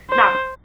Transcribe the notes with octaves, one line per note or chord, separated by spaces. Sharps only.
C5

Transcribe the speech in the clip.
那